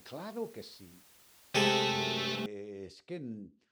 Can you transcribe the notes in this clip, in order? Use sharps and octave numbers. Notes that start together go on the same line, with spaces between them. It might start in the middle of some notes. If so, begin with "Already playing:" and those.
C3 G#3 A3 A4 A5